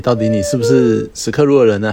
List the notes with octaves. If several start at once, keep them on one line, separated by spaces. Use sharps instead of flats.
D5
A#4
A4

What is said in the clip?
到底你是不是史克鲁尔人呢？